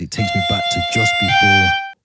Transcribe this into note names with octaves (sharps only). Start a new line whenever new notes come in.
F5
F5
G5